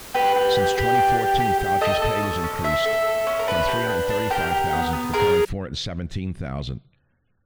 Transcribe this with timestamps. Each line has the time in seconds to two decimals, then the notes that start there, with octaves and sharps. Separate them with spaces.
0.14 G4 B4
0.36 G4
0.56 G4
0.78 G4
0.98 D4
1.19 G4
1.39 G4
1.60 G4
1.81 A4 D#5
2.02 A4
2.23 C#4
2.44 C#4
2.64 C#4 E5
2.85 A4
3.06 A4
3.27 C#4
3.39 A#4
3.47 D4 B4
3.68 G4
3.89 D4
4.10 D4
4.30 G4 A#4
4.51 G4
4.72 B3
4.93 B3
5.13 G#4 A#4